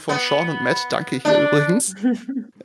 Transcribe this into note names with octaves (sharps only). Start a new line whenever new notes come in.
B3
D4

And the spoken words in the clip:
von Sean und Matt. Danke hier übrigens.